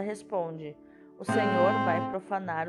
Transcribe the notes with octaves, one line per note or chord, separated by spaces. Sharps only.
A2 G#3 C4 C5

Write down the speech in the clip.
responde: O Senhor vai profanar